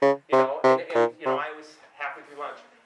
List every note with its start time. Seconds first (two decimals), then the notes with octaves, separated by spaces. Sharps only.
0.02 C#3
0.33 C3
0.64 C3
0.95 A#2
1.26 C3